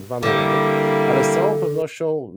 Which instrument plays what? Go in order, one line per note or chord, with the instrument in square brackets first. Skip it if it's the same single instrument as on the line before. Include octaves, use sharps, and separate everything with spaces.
[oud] D3 [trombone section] G3 A#3 E4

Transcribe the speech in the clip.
dwa narody, ale z całą pewnością